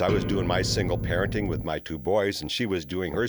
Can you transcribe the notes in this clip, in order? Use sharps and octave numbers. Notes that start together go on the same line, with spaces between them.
D#1 G#1 D3 F3